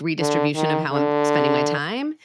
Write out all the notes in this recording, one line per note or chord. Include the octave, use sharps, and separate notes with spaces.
D3
D#3
D3